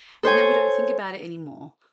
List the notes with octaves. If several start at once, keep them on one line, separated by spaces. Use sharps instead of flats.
A4 C5 C#5 G#5